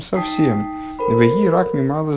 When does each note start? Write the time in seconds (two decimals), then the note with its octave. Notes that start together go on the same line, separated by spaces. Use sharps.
0.16 D#4 G5 A5 D#6 B6 C7
0.99 A4 A#4 C5 B5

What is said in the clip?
совсем. Веги рак мимала